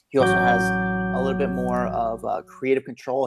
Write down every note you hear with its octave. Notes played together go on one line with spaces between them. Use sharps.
A1 F#3 F#4 D6 G6